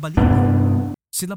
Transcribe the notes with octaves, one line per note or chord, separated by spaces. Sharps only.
G2 C3 B3 D4